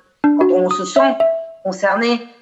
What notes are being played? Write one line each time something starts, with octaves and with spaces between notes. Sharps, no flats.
D4
F#4
D#6
E5
E5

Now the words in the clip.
quand on se sent concerné